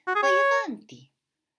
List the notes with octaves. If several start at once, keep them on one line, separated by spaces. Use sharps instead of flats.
F#4
G#4
C#5